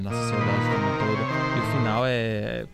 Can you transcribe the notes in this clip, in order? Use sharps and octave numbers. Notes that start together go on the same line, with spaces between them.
A#2 D#5
C5
D#3 B4
C3 A#4
C3 C5
C#5
D#3 C5
A2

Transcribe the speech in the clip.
Na sociedade como um todo. E o final é.